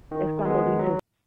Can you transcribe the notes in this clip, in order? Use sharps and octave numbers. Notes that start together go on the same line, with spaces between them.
D#3
G#3 B3
F#3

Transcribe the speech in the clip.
es cuando dices,